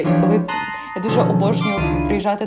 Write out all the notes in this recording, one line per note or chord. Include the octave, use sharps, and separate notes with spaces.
E3 F3 D4 F4 G4 C#5
A5 A#5 C6 D#6 F#6
B2 D3 D#3 F3 C#4 A4
F5 C6 D6
C#2 D#3 D4 E4 F4 D#7